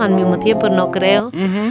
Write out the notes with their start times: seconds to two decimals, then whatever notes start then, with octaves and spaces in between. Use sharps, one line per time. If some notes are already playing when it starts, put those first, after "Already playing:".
Already playing: A2 F#3
0.09 F4
0.26 C#4
0.36 C#4
0.43 C3 F3 D#4
0.78 C4
0.95 C3 F3 C4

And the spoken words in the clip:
al mismo tiempo, no creo.